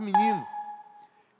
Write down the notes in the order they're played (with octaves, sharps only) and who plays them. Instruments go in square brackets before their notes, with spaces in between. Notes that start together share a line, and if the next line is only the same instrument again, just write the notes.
[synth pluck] G#5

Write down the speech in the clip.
menino.